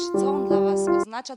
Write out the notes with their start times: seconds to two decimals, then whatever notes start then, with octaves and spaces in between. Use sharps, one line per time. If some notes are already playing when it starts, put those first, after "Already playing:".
Already playing: F4
0.14 G3
0.50 G3
0.87 F4